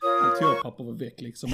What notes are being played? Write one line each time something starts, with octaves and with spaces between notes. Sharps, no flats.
F4 A#4 C#5 D#6
C#6